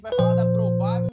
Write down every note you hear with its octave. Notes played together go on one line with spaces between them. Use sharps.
B4
A#2 F3 C5